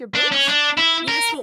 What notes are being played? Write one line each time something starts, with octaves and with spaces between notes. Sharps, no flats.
D4
C#4
D4
E4
A#4